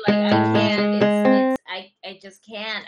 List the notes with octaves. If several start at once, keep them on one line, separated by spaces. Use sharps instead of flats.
G#3
A2
G#3
G#3
G#3
C4